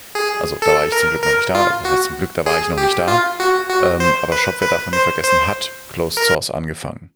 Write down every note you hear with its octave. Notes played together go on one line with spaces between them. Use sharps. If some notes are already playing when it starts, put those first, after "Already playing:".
G#4
A4
A#4
A#4
F4
F#4
G#4
G4
F4
F#4
F#4
C5
B4
B4
C5
C5
A#4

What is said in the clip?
Also da war ich zum Glück noch nicht da. Also was heißt zum Glück, da war ich noch nicht da. Ähm, aber Shopware darf man nie vergessen, hat Closed Source angefangen.